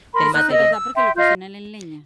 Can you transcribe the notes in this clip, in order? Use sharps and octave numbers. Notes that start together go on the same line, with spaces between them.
A#4 B5 C6
D#4 F#6
D#5 E6
E6
E5 G5 C6
F4 D#5 F5 G6